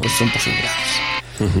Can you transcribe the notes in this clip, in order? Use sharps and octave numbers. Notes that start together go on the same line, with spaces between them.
C#4 B5
F#4 G#4
F#4
E4 E5
C4
D4 C5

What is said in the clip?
Pues son posibilidades.